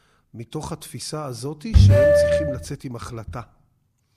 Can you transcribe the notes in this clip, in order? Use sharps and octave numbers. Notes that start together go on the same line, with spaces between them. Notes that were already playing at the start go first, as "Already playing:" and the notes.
D2 G2
E2 D5